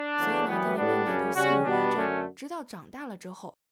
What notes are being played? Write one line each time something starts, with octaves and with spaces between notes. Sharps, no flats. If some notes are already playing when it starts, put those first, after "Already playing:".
Already playing: D4
E2 C#3 F#3 A3
F#2 E3 G3 B3
A2 G3 B3 D4
F#2 C#3 G3 C#4
C#3 G3 C#4 F#4
B2 G3 B3 D4
F#2 D3 A3 C#4